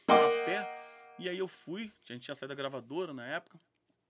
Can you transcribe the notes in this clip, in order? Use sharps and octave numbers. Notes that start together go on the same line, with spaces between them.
A#3 D#5 F#5 G5 C6 D6